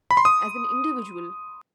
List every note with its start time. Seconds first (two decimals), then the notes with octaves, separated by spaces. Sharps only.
0.11 B5
0.17 C6
0.25 D#6